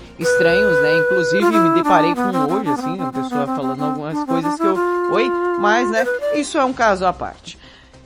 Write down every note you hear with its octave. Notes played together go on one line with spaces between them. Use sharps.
B4
F4
E4
D4
B3
C4
C4
D4
B3
C4
C4
C4
B3
C4
C4
C4
D4
C4
D4
E4
F4
C5
B4
D5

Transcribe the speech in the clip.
estranhos, né? Inclusive me deparei com hoje, assim, uma pessoa falando algumas coisas que eu, oi, mas né, isso é um caso à parte.